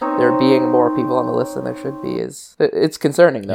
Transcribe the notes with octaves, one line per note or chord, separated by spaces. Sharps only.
C4 D#4 C#5